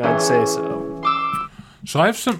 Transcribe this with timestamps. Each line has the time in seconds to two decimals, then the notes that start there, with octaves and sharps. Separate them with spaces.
0.03 E3 C#4 G#4
1.03 C6 D6 E6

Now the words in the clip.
I'd say so. So I have some.